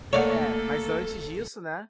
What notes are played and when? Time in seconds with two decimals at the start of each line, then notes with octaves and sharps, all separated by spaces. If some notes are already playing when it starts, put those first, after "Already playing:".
0.13 A3 A#3 A4 C#5 D5 F#5